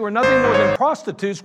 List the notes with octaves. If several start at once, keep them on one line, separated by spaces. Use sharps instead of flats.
G#1 C5
G#2
C#5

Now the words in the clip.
were nothing more than prostitutes